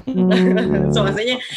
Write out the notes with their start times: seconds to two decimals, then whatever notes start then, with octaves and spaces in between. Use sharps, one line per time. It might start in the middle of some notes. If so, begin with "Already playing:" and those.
0.15 F#3
0.66 D2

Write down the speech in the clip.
so maksudnya